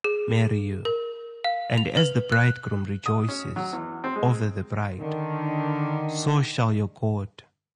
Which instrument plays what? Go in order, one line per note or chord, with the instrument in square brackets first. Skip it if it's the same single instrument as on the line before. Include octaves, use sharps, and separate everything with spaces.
[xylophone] G#4
A#4
F5
F7
B4
F#6
[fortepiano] D#6
C#4
F#3
E2
C4
G#3
[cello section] D3 [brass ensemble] D#3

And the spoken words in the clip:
marry you, and as the bridegroom rejoices over the bride, so shall your God